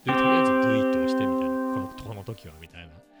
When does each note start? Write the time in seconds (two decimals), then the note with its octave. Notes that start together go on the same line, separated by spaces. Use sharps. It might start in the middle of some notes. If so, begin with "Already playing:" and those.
0.09 C4 G4